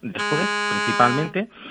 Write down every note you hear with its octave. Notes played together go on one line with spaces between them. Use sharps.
G#3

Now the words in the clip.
Después, principalmente,